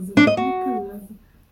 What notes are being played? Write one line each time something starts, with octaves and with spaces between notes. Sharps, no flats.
D4
D#5
F#4